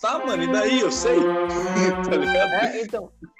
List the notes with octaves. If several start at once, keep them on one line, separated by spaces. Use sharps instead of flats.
C4
F3
F#3
G5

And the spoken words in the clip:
Tá, mano, e daí? Eu sei, tá ligado? É, então,